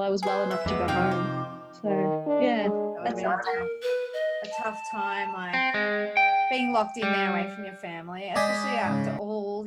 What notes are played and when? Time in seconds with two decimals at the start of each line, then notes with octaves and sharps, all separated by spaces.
0.23 G#4 B4 C5
0.51 E5
0.66 F2 G#3 B3 D6
0.88 C3 F3 A#3 D#4 F5 G5
1.11 C5
1.85 D#3
2.26 D4
2.59 G#3
3.01 A#2
3.45 A#4
3.82 B4
4.13 D#5
4.52 A5
5.53 C4
5.74 G#3
6.17 G5
7.02 G3
8.36 G#3 C5 D5 D#5 G#5 B6
8.81 G#2 C#3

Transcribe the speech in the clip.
I was well enough to go home. So yeah, oh that's a tough, a tough time, like being locked in there away from your family, especially after all